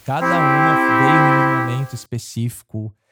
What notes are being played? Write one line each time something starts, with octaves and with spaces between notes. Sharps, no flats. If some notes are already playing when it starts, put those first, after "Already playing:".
C4 E4 G4